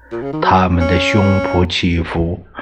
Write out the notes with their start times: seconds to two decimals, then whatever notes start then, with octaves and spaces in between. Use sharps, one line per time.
0.12 A#2
0.22 C#3
0.33 D#3
0.43 F#3
0.53 F#3
0.67 C#4
0.81 C#4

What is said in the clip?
他们的胸脯起伏，